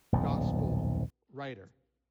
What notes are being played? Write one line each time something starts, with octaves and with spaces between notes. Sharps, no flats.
D#1 B1 F2